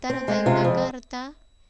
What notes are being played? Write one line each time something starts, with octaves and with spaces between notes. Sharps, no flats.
C4
G#3
C3 F4
F2